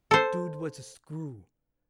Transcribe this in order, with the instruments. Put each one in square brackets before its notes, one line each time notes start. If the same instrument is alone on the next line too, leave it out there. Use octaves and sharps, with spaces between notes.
[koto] A4 C5